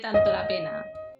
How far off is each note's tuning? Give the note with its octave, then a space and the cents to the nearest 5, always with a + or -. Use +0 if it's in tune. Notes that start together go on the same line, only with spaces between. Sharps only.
D#5 +15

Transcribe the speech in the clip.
tanto la pena,